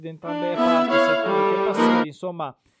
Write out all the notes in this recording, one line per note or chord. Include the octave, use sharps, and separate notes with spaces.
D4
B3 E4 E5
E4 C#5 F5
G3 A4
F3 A#3 D#4 A#4 B4